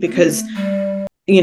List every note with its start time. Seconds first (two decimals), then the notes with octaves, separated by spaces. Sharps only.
0.06 A3
0.14 C4
0.22 A3
0.55 G3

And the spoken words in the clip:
because you